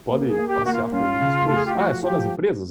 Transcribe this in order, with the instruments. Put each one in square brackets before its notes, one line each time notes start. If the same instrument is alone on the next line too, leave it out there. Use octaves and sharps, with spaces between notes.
[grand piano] A#3
[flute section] G#4
[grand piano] A#3
[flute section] G4
[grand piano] A#3 [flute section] F#4
[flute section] F4
[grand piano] C#4 [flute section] F4
[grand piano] C#3
[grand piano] A3 [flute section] A4
[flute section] G#4
G4
[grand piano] F3 [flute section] F#4
[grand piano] F3 [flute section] G4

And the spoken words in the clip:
pode passear por muitas coisas. Ah, é só nas empresas?